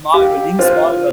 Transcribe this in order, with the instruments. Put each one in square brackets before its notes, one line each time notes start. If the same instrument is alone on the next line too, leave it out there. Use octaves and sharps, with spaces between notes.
[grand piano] G4 [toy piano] F5
[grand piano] F4 [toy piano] C5